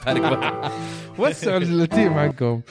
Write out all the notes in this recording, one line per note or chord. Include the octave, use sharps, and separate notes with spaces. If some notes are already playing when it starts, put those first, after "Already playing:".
A2 E3 G4
G2 D3 E4